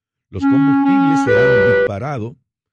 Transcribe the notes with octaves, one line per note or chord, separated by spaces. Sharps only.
C#4
C#4
C#2 B2 F#3 G4 B4